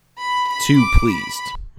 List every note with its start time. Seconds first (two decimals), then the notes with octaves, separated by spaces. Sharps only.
0.19 B5
0.49 B5
0.80 D6
1.10 B5